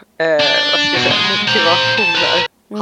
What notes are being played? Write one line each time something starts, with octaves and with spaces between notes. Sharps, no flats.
D4
B2 F#4
G#3
C5 A#5
A5
B4 A#5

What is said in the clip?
eh, vad ska jag säga, motivationer Mm.